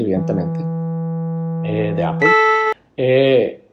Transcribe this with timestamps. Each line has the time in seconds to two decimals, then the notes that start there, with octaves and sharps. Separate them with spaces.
0.16 E3
2.22 A4 E6 B6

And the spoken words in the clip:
evidentemente. Eh, de Apple, eh,